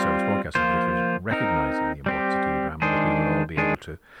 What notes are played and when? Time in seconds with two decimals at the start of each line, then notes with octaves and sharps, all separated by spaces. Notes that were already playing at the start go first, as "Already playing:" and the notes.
Already playing: G3 C4 F4
0.55 F3 A#3 F4 C5
1.31 C4 D#4 A#4
2.06 G3 C4 G4
2.82 D#3 G#3 D4 G#4 C5
3.57 D#3 G#3 D4 G#4